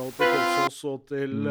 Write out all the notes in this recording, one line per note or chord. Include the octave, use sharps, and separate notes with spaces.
C4 F4 B4